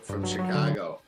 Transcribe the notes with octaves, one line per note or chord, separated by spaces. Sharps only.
G2
F#3
F#3
D3